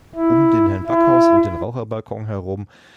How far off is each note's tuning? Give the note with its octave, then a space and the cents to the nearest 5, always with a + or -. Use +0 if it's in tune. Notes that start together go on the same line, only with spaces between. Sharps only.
E4 +0
E4 +30